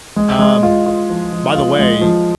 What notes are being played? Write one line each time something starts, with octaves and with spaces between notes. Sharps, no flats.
G#3
G#3
F4
F4
F3
F3
F4
G#3
F3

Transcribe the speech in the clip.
Um, by the way,